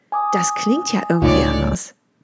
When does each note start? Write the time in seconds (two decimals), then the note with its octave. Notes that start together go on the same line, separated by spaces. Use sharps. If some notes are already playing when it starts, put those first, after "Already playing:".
0.12 G#5 D6 D#6
1.22 C#2 A2 A3 D#4 F4 C#5 D5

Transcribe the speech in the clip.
das klingt ja irgendwie anders.